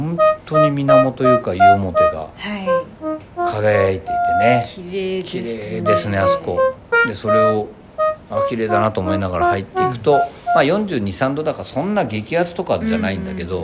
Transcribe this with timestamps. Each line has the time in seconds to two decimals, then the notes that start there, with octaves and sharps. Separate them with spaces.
0.19 D#5
0.54 D#5
0.89 D#5
1.25 D#5
1.60 F5
1.96 D#5
2.66 C5
3.03 D#4
3.38 F4
3.73 C#5
4.08 F5
5.86 D#5
6.22 C#5
6.57 C5
6.92 A#4
7.28 D#5
7.99 D#5
8.35 C#5
8.69 F4
9.05 D#4
9.40 F4
9.76 F#4
10.12 F5
10.47 F5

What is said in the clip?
本当に水面というか湯表がはい。輝いていてね。綺麗です綺ね麗ですねあそこ。でそれを あ綺麗だなと思いながら入っていくと、まあ4 2 3度だからそんな激圧とかじゃないんだけど、うん。